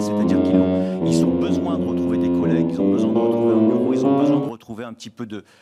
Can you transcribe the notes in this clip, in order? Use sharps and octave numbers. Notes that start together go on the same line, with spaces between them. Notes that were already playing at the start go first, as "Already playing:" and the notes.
Already playing: G#2
F2
F#2
F#2
E2
F2
F#2
F2
E2
G2
A2
A#2
A#2
A2
B2
C3
C#3
D3